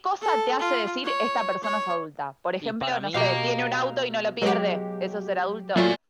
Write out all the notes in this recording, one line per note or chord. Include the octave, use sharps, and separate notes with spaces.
A4
F4
C#5
C#5
B2 G4 F5 A#5
F#3 G#3 G4
F#3 A3 A#3 F4 D5 G#5